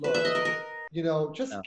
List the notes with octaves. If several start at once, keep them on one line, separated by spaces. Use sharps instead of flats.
B4
E5
D#5
A#4
A#4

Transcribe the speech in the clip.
look, you know, just No.